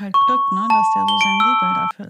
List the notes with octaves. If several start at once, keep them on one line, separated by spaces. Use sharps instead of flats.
C#6
A5
G7
D7
E6